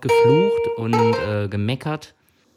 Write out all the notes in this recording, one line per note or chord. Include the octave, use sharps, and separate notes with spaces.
A#4
A4
A#4
C5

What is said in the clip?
geflucht und äh, gemeckert.